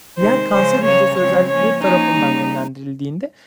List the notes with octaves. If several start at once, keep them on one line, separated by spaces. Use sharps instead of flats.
C3 D#3 G#3 C5
C#3 F3 G#3 C#4 C5
C#3 G3 A#3 C#5
C#3 F3 G#3 C4 C#5
F3 A#3 C#4 C#5
F3 A#3 C#4 D#4
C#3 G3 A#3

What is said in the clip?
diğer kanser hücresi özellikleri tarafından yönlendirildiğinde